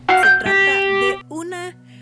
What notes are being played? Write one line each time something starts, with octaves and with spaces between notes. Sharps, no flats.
F#4 F5
G6
G4